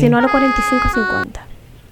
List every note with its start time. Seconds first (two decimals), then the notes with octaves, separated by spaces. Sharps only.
0.19 A#4
0.27 G#4
0.93 F#4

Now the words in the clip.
sino a los 45, 50.